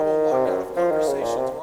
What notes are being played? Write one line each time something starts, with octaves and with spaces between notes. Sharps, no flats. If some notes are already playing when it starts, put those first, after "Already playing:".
Already playing: D#3
C3
F#2
F3
D#3
C#3
A#2
C3